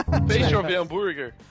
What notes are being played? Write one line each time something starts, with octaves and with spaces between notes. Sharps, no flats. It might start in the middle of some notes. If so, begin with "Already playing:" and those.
E2 G2 C#3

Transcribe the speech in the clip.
Fez chover hambúrguer.